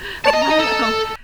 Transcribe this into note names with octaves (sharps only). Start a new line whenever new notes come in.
A5
D#5
A#5
D#5
A4